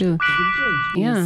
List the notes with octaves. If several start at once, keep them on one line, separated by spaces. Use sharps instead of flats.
D6 F#6 B6 D7 F#7